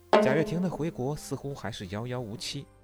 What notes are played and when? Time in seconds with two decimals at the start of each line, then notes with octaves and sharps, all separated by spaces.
0.13 G#3 A3